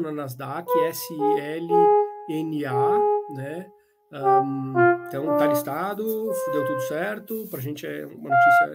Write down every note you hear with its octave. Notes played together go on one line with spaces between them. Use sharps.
B4
G#4
G#4
G#4
G4
F4
D4
C5
F5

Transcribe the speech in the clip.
na Nasdaq, SLNA, né? Um, então está listado, deu tudo certo, para a gente é uma notícia